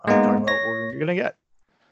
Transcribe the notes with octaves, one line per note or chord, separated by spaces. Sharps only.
G#3 A#3 B3 D#4
C#5 A#6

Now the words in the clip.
um, talk about what we're gonna get.